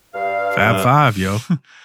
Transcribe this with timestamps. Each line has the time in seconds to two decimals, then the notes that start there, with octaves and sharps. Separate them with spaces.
0.14 G2 F5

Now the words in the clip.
Fab Uh, Five, yo.